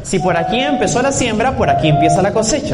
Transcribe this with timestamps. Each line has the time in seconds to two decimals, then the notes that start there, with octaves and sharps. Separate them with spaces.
0.20 F#5
1.65 F5
1.79 D#5
1.92 F5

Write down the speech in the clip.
Si por aquí empezó la siembra, por aquí empieza la cosecha.